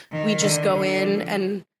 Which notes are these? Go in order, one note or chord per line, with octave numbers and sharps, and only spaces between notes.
D#3
D3
D3
F3